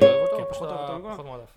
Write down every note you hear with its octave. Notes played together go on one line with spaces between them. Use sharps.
C#5